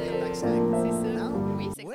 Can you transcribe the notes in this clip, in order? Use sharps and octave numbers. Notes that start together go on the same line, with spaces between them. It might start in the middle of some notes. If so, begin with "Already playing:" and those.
Already playing: D3 F3 C4 A#4 D5
A4 C5
A2 F3 A#3 D4 A#4 D5
C5 E5
A4
G2 D3 G3